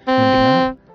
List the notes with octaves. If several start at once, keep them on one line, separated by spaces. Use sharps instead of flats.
C4